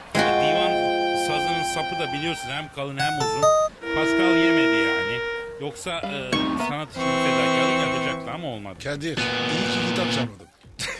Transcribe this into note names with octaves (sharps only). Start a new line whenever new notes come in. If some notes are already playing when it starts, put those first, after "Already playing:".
F2 G#3 C4 F4 F#4 G5
F#5
A4
D#5
E4 A#4
G3 F5
D2 C3 G3 D#4 C#6
A#3 B3 E5 A#5
E3 C4 C#6
A#2 B3